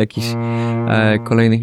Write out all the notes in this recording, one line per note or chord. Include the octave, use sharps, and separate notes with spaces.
A#2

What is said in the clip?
jakichś e, kolejnych